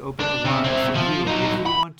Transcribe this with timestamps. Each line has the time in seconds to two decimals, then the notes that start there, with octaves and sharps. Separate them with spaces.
0.20 D4
0.45 C3
0.64 C4 E4
0.95 F3
1.27 F#3 D#4
1.66 B5